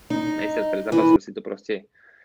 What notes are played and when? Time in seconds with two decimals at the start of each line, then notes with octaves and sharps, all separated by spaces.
0.10 D#4
0.92 E3